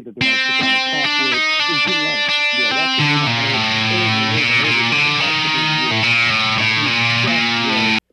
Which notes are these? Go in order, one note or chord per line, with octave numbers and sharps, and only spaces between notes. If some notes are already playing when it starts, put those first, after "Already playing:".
C4
C4
D4
D#4
D4
D4
D4
C4
D3
A#2
A2
A#2
A#2
D3
D#3
A2
A#2
A2
A2
A#2
A#2
A2